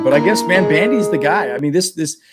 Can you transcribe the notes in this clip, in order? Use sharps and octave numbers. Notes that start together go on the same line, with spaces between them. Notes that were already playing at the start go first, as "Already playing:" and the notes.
Already playing: D4 E4
A#3 A#4
G#3 G#4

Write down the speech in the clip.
But I guess, man, Bandy's the guy. I mean, this this